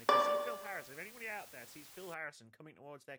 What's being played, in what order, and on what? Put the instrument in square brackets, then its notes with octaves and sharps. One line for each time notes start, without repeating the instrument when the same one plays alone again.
[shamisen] D5